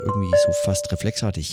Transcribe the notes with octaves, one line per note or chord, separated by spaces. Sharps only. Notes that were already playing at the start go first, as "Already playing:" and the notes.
Already playing: B4
C6
D5